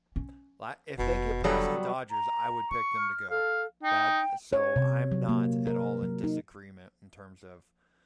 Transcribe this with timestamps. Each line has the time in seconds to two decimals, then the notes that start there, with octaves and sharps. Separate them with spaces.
0.16 C#4
0.98 F1 B2
1.44 D3 F#3 G3 B3
2.11 A#5
2.70 C#6
2.97 F6
3.30 A4 F5
3.83 D#4 G5
4.53 C#5
4.76 C3
5.12 F#3
5.29 A#3
5.67 A#4
6.03 F#3
6.24 D#4